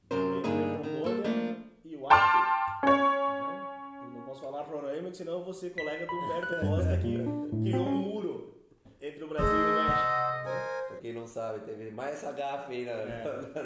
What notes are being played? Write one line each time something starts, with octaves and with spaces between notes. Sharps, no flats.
F#2 C3 C#4 A#4 C5
G2 D3 A#3 D#4 G#4
D#3
A#3 A4
F3 A3 A#3 D4
G5 A5 C6 D6 F6
C#4 C#5
B6
B5
F#6
G2
F2
A#2
D4
A2
C4
C#4
E3 A3 G#4 A4 C5 D#5
C3 F#5
A#4 C5 G#5